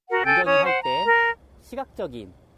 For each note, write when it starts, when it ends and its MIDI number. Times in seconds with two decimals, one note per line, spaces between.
0.11 0.23 66
0.11 0.23 70
0.11 0.23 78
0.25 0.42 69
0.25 0.42 79
0.25 0.42 80
0.45 0.64 61
0.45 0.64 73
0.45 0.64 87
0.65 0.80 72
0.65 0.80 78
0.83 1.04 82
1.06 1.30 70